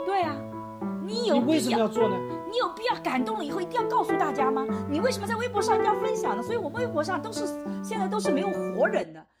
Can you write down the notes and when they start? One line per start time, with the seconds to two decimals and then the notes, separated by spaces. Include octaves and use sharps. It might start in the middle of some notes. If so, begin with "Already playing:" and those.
Already playing: E4 C#5
0.22 A2
0.52 E4
0.81 G3
1.11 A3
1.41 B2
1.71 A3
1.95 A4
2.00 B2 B4
2.29 E4
2.59 E4
2.90 E3
3.19 A3
3.49 E3
3.79 E3 A4
4.09 E3 G4
4.38 A3 A4
4.68 G2
4.98 G2
5.27 G2
5.56 B3 A4
5.70 A4
5.79 G4
5.87 F#3 B4
6.02 A4
6.16 F#3
6.24 B4
6.46 A2
6.76 A2
7.06 D4
7.36 D4
7.65 G3
7.95 G3
8.24 F#3 D5
8.54 F#3
8.84 A3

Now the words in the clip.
对啊，你有你为什么要做呢？你有必要感动了以后一定要告诉大家吗？你为什么在微博上一定要分享呢？所以我们微博上都是现在都是没有活人的，